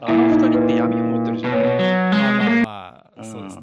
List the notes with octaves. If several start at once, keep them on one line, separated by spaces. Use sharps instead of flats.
A#2 E4 E5
D#4 D#5
B4
B2 B4
A#2 C#5
B2 B4
F#3
G#3
G#3
A#3